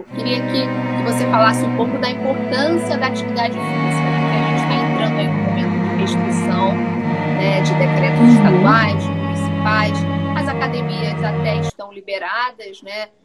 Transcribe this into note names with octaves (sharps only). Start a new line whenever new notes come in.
B2 G3 C4 D#4
A2 F#3 B3 E4
D#3 F#3 A#3 C#4 F#4
G#2 F3 A#3
D#3 F#3 A#3 D4
G2 E3 G#3 C#4
F#2 D#3 F#3 A#3